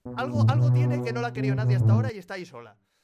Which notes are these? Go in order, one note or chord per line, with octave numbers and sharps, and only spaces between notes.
B2
B2
A2
B2
C3
B2
A2